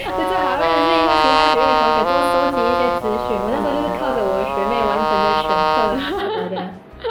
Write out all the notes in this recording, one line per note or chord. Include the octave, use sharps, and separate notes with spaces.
F#3
E3
D#3
D#3
F3
F3
B2
A#2
C3
C#3
D#3
D#3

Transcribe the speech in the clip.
就最好要认识一下其他学院的同学，多收集一些资讯。我那时候就是靠着我的学妹完成的选课啊 什么的，